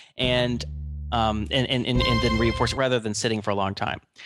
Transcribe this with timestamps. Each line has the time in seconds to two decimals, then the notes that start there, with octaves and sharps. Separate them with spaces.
0.24 D2
1.95 A#1 D#2 C5 C6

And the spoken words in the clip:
and um, and, and and and then reinforce it rather than sitting for a long time.